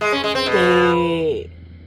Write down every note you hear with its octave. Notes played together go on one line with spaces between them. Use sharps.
G#3
C#4
G#3
C4
B2